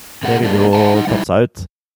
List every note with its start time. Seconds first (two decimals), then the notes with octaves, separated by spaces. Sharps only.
0.23 C3 A3 G#4 F#5
0.43 G#3 A#3 D4 G4
0.73 C5 E5 F#5 A5
0.94 D#4 F#5
1.07 G3 D#4 E4 E5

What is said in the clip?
Det ville jo tatt seg ut.